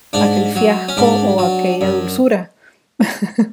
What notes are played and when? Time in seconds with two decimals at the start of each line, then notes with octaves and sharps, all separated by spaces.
0.13 G#2 D4
0.55 F#3
0.89 C#4
0.97 G#2 D4
1.38 F#3
1.81 F#2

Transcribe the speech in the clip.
aquel fiasco o aquella dulzura.